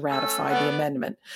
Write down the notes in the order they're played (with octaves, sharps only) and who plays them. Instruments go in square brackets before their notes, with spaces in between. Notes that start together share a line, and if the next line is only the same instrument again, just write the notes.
[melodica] A3 C#4 A4 [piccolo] E6
[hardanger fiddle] B3 D5 [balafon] F#5 [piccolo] F#6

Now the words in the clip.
ratify the amendment.